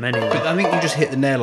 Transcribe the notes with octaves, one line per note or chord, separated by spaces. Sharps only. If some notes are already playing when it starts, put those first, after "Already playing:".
C#5
D5
C#5 E5
D5 F#5
C#5 E5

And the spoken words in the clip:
many of them. But I think you just hit the nail